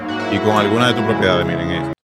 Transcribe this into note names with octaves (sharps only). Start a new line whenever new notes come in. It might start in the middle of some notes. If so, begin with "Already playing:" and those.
Already playing: G#2 F#3 A#3
F#4
E4
G#2 F#3 A#3 F#4
E4
E2 C#3 G#3
C#3 G#3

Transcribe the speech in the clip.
y con alguna de tus propiedades. Miren esto.